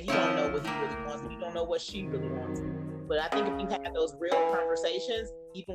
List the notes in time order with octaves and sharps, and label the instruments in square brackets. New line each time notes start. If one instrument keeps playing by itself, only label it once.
[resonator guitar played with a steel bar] F3 C4 E4 C#5
A2 A#3
[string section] F#2 C3 D#3 F#3
[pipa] C#3
E3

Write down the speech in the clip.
you don't know what he really wants and you don't know what she really wants. But I think if you have those real conversations, even